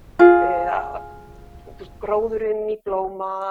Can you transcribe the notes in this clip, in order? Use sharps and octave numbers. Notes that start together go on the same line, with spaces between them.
F4 G#4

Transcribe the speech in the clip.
uh, gróðurinn í blóma